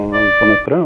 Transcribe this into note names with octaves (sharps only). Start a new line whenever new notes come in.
D5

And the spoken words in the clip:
på Nøtterøy.